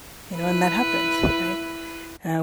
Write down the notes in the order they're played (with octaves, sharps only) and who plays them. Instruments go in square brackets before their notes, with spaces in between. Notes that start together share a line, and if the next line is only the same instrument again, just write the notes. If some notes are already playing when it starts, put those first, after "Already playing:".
[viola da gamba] E4 B4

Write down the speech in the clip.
You know, and that happens, right? Uh,